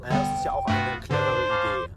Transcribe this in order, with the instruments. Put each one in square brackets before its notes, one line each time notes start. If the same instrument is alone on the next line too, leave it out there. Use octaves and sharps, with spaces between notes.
[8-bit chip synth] D3 G3 B3 [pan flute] G5
[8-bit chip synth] G2 A3 [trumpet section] B3 F4 F#4
[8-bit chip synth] G#2 D3 [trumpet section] D4 [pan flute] B4 [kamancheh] C5
[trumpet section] C#4 F5 A5 [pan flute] D6